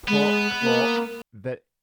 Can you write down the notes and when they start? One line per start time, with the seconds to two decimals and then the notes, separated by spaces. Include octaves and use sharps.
0.08 G#3 B3
0.61 A#3